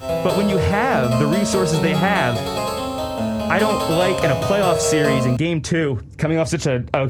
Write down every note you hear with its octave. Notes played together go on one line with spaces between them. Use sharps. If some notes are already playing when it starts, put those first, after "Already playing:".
Already playing: C3 E5
E3
D#4 A4 C#5
D#3
D#3
A3
E5
A3 C5 D#5
D#4 C#5 E5
D#3 A4 C#5
F#3 F#4 A4
C#4 G#4
E4 F#4
C#3 G#4
F#4 A4
G#3 G#4 C5
A4 C#5
C4
D#4
A2
G#3
C4 A4 C#5
C5 D#5
D#4 A4 C#5
C#5 E5
C#3 C5 D#5
E3 D#5 F#5
D#4 D#5 F#5
D#3 C#5 E5
D#3 C#5 E5
A3 C5 D#5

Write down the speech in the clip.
But when you have the resources they have, I don't like in a playoff series in game two, coming off such a, a